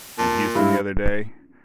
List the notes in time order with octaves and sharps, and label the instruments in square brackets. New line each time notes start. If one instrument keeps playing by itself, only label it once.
[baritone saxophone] A#2 [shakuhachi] A5
[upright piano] G2 [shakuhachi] E4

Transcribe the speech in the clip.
in Houston the other day.